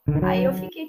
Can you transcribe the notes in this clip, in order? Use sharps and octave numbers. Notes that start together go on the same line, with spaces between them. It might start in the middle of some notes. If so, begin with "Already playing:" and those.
D3
D#3
F#3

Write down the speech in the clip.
Aí eu fiquei